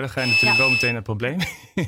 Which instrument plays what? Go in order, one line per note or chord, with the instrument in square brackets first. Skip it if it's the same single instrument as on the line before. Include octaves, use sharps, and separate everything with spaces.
[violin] E7